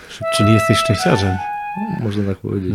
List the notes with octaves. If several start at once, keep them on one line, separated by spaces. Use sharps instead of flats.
E5
F#5
A5
F#5
G#5
A5